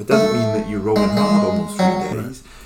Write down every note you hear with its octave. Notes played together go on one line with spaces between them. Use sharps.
A3
G#3
G#3
F#3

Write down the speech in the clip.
It doesn't mean that you're rolling hard on those three days,